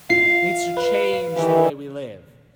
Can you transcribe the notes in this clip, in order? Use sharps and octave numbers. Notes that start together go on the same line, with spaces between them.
F4 F5 C7
B4
D#3 E3 G4